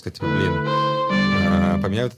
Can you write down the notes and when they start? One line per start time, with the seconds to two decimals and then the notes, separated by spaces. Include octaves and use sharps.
0.21 D3 A3 E4 A4 B4 D5
0.66 C5
1.10 E2 D3 G3 D5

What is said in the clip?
сказать, типа, блин, а, поменяй вот